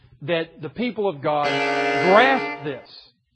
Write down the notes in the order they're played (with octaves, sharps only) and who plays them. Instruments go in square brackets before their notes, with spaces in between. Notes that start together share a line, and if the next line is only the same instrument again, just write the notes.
[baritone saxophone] C#3 [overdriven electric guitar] D4 [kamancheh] A#4 F5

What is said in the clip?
that the people of God grasp this,